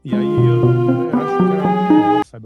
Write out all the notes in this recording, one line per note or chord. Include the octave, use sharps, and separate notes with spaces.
G#3 F4
B2
B2
C4
B3 G4
F#3
F#3 G#4
D#4